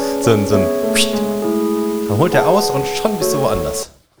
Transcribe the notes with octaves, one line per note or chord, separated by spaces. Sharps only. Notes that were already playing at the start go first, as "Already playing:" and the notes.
Already playing: C#4 G#4 B4 D5 A5
C#4
B3 G#4 C#5 E5
A3
G#3
A3 E4 G#4
G#4 B4 F#5 A5
A3 F#4 A4 C#5